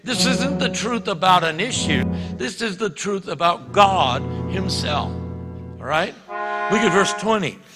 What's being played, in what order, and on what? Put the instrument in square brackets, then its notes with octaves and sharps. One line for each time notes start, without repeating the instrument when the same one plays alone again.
[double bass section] E2 F3 F#3
D#3
G#1 F2 F#3 G#3 B3
[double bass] F1 B2
[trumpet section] G#3 F4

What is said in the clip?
This isn't the truth about an issue. This is the truth about God Himself. All right? Look at verse 20.